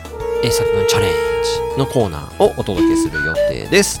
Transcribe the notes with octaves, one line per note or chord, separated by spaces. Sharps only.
A4 A#4
E4
F#6
D5